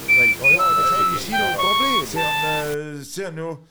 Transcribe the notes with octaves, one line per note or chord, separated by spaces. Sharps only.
D7
D#7
E6
G5
C#6
A5